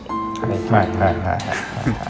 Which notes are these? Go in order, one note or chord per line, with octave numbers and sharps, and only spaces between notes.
A2 C6
F3 A3
A2
F3